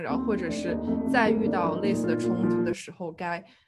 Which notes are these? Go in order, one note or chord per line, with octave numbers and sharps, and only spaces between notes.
D#2 C4
F1
F1 D4
D#2 D#4
F2 A3
C3
G1 A#3
G1 D4
F3 D#4
A#2
A#2 F4
A#2 F4
F3 F4